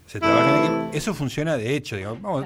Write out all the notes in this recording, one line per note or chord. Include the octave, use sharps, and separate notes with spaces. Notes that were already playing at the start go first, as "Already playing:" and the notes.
C3 E3 A3 E4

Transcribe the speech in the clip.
Se trabaja en equipo. Eso funciona de hecho, digamos.